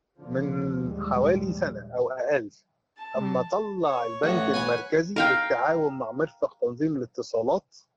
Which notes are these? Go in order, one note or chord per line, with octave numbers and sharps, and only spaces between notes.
D#2 B2 D3 F3
A#1 D#2 G#2 G3 G#3
A5
C#5
A1 C#5 F#5
B4 G#5
A#4 F5 G5